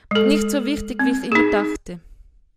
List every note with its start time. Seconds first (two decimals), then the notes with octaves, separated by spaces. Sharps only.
0.11 G#3 A4
0.99 C4
1.32 D#4 G#4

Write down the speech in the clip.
nicht so wichtig, wie ich immer dachte.